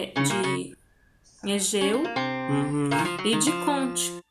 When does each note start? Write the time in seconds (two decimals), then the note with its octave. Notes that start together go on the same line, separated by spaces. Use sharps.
0.16 C#3 C#4
0.30 A#2 A#3
0.43 C#3 C#4
1.81 C#4
1.93 C4
2.04 A#3
2.16 C3 C4
2.91 A#2 A#3
2.99 D#3
3.05 F3
3.18 F#3
3.32 D#3
3.47 F3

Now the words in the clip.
de Egeu uhum. e de Conte,